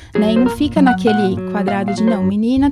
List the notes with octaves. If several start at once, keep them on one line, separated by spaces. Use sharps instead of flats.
F#3 G#4
C5
A#2 A#4
F#3
F#5
A#2 F#5
F#3
A#2 F5
F5
F#3
C5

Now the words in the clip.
né? E não fica naquele quadrado de não, menina